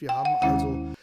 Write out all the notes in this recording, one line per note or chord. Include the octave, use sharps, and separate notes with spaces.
G5
F#5
D#2 D#3 G#3 C#4 E4 F#5